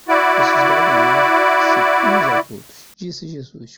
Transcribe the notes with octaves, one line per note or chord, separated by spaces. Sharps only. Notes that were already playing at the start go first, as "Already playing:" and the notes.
E4 F#4 D5